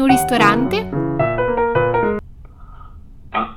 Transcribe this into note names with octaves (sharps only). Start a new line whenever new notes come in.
D#2 F#5
C#3 E3 A#3
F#2
C#3 E3
A#2 E5
B4
A#3
A#4
A#2 B4
A#4
G#3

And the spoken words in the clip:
un ristorante? Ah,